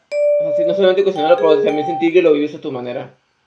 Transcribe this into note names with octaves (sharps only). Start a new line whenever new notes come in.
D5
G5
G#4
G5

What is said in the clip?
O sea, no solamente cuestionarlo, pero también sentir que lo vives a tu manera.